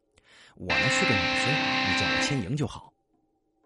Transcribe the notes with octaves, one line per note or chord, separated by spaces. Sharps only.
C4 D4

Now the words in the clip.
我呢是个女生，你叫我千莹就好。